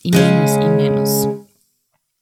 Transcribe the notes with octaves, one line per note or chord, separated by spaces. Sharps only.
C#3 G#3 C#4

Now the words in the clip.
y menos y menos.